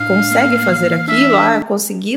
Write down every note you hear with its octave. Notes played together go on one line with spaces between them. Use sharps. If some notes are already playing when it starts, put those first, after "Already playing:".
Already playing: A2 D4 F5
A#3
E3
D4 E5